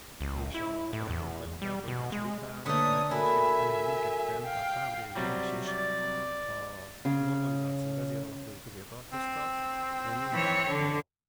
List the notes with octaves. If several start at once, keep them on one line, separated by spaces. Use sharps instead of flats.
C#2
E4
A2
E2
G3
B2
G#3
D3 A3 A#3 B4 C#5 C#6 D#6
E4 F#4 A4 A#4 E5 G#5
F5 G5
C3 F#3 G3 D5
D5
C#3
C4
E3 C#5
D3